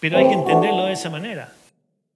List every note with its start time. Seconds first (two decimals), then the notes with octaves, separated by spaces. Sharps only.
0.12 A2 E3 A3 C4 G4
0.46 E3 A3 D4 F#4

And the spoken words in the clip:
Pero hay que entenderlo de esa manera.